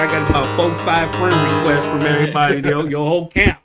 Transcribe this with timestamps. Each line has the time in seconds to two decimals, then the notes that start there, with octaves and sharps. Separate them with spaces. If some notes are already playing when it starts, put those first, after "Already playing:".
Already playing: G3 G4 A#4
0.09 G#2
0.26 G3
0.43 G#2
0.61 G3
0.78 G#2
0.96 G3
1.13 G#2
1.31 D#3 E4 G#4
1.48 G2
1.65 G2
1.83 G#3
2.01 D#3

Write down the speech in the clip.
I got about four, five friend requests from everybody, your, your whole camp.